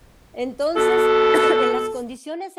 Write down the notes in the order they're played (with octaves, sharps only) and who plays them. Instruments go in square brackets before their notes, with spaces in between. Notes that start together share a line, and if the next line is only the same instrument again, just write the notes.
[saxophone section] B2 A4